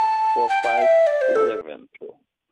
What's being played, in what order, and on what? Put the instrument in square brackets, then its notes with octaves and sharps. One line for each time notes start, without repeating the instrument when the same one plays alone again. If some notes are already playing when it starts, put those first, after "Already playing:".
Already playing: [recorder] A5
G5
G5
F5
E5
D5
C5
A4